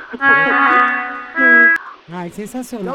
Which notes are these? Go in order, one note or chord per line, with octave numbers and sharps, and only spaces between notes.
C#4
B3
C#4
B3
E4